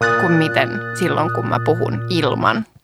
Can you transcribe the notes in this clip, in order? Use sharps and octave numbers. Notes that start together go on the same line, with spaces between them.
A#2 D#6 F#6 A6